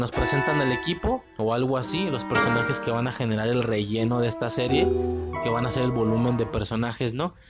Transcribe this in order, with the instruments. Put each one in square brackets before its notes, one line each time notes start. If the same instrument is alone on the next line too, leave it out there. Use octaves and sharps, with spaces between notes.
[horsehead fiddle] E4 F#4 [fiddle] A5 B5
[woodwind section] G3 D#4
[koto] A#3
[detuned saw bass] E4
[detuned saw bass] E2 [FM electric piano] B3 F#4 G4
[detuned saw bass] D#3 [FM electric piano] E5 B5 C#6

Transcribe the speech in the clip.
Nos presentan el equipo o algo así. Los personajes que van a generar el relleno de esta serie que van a ser el volumen de personajes, ¿no?